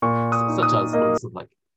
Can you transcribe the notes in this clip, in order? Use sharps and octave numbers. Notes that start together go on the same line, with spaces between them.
A#2 C#6
D#6
D#4
D#6
A#3 D#5